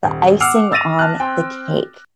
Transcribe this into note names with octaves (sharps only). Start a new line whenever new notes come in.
D#1
F#5 D6 E6 F6 C7 F7
E6 A6 A#6 D#7 F7
A5 F6 F#6
C4 G5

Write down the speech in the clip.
the icing on the cake